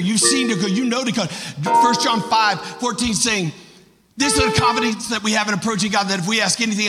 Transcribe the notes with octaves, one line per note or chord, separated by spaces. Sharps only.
F4 A#4 D6 A6 A#6
A#3 D#4 F4 G4 A#4 B4
A4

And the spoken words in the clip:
You've seen Dakota. You know Dakota. First John 5, 14 saying, this is the confidence that we have in approaching God that if we ask anything